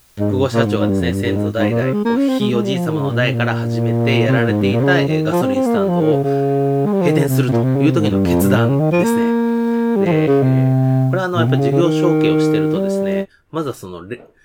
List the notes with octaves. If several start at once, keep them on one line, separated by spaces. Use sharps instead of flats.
G#2
G2
A#2
G#2
G#2
G2
F2
G2
G2
G#2
G#2
A#2
C3
G#3
A#3
C#4
C4
G#3
G#3
G3
F3
D#3
C#3
A#2
C3
A#2
C3
A#2
G#2
G2
A#2
C3
C#3
D#3
F3
C4
C4
A#3
G3
F3
D#3
C#3
C#3
G#3
G3
F3
D#3
C#3
C3
C3
A#2
C3
C#3
C3
G#2
G2
F2
G2
A#2
C#3
D#3
F3
A#3
G3
F3
D#3
C#3
C3
A#2
C3
C#3
C#3
D#3
G3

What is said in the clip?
久保社長がですね、先祖代々、おひいおじい様の代から始めてやられていた、えー、ガソリンスタンドを閉店するという時の決断ですね。で、えー、これはあの、やっぱ事業承継をしてるとですね、まずはその、